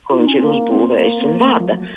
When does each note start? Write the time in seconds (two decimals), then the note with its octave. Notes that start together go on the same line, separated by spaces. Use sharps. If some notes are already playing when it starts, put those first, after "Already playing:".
0.10 F4
0.18 D#4
0.26 C#4
0.34 C4
0.42 A#3
0.70 C4
0.96 A#3
1.19 C4
1.25 A#3
1.44 A3
1.59 F3
1.65 F#3